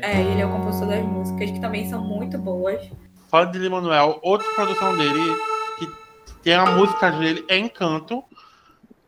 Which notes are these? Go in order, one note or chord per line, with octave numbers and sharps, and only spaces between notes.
F#2 F#3
A4 E6
A4 A#4 D#6